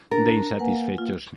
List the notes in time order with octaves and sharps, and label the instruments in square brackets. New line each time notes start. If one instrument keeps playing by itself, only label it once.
[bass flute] D4 [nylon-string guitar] A#4 [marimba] A6
[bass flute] A#3 [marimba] B4 F#5 G#5
[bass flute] A#3 [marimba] F4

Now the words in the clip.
de insatisfechos.